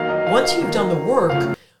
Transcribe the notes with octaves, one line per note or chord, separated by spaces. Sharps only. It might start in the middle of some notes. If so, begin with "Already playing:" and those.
Already playing: D#3 F#3 A#3 D#4 F5
D#5
F5
F5
D#3 F#3 A#3 D#4
F2 C#3 F3 A3 F5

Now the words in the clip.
Once you've done the work,